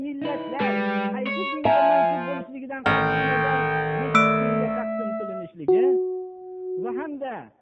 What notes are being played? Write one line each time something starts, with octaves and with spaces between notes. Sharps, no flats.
D#4 E4 B4
G3 G#3 B4
C#5
F3 E5 G#5 A#5
A1 D#3 A4 G5 F6
A3 E5 E6 D7
F#4